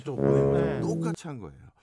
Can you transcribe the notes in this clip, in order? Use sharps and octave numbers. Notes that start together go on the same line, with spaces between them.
C#2
E3